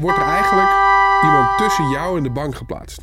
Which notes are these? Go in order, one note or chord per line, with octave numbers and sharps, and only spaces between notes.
G4 B5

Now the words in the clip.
wordt er eigenlijk iemand tussen jou en de bank geplaatst.